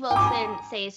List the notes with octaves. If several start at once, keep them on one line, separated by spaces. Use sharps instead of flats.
G5
D6
G#5
A#5